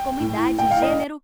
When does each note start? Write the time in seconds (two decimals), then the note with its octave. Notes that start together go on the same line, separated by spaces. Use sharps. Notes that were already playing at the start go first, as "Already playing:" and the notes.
Already playing: G5
0.20 A2
0.59 A2 G5
0.71 F5
0.82 D#5